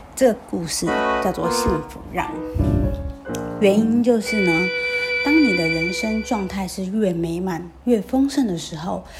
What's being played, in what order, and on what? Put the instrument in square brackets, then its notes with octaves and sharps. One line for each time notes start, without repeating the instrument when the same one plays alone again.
[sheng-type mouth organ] A3 C#4 F#4 B4 D#5 B5
A#3 B3 F4
[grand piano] A5 A#5 D6
D#4 B4
A#2 G3 C#4 D4 E4 F4
C#4 C#5
A#1 A#3 G#4 C5 F#6
G#2
[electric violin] B4 D7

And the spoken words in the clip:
这个故事叫做幸福让。原因就是呢，当你的人生状态是越美满、越丰盛的时候，